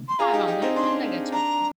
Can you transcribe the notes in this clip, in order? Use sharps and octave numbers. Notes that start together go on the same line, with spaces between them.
C6
F4 G#4 A#5
D#4 G4
D#4 G4
C4 D#4
D4 C6
C4
D4 A#5